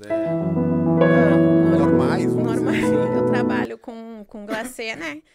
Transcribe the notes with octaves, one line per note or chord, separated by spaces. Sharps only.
E4 E5
E3
F#2
B3
E4
E3
B4
F#2 C#5
B3
E4
E3
F#2
C#5
B3 B4
B2 A4
A3
B2
D#4
B2
A3
B2 B4
D#4 A4
B4
B2
A3
B2